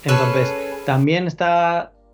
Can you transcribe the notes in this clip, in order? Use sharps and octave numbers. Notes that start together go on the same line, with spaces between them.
C#4 G#4 A4 B4